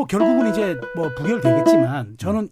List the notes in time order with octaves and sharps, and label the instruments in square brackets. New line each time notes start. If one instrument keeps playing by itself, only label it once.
[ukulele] E4 A#5
B4
B4
B4
B4
B4
E4
E4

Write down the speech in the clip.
뭐 결국은 이제 뭐 부결되겠지만 저는 음.